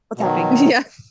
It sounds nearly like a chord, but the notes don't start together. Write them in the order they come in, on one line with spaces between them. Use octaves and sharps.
B2 F#3 D#3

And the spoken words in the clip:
What's happening?" Yeah,